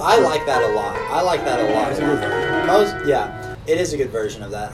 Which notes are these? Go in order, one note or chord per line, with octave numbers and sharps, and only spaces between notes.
A#4 C5
A#4 C5
A4 B4
F4 G4
D#4 F4
C#4 D#4
C4 D4
B3 C#4
E4 F#4
F#4 G#4
G#4 A#4
E4 F#4
D#4 F4
E4 F#4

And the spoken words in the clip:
I like that a lot. I like that a lot. It's a a good lot. version. Most, yeah, it is a good version of that.